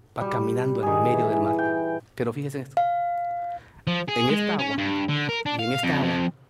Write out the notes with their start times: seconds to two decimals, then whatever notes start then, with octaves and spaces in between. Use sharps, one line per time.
0.21 G3
0.83 D#3 G#4
1.13 E3
1.58 G5
2.77 F5
3.87 F3
4.08 G#4
4.29 G#3
4.59 C#4
4.78 G2
5.09 D3
5.29 A#4
5.46 D4
5.59 F5
5.84 F2
6.03 F2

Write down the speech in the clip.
va caminando en medio del mar. Pero fíjense en esto. En esta agua y en esta agua